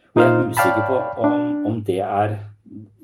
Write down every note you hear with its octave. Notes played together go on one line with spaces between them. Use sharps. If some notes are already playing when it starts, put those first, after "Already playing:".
A#2 D#4 F4 C5 F5
C#5 D5 F5 G5 A5 B5
D4